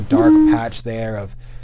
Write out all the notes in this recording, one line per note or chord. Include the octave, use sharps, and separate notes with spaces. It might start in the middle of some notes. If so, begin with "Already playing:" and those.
C#4
F4
D#4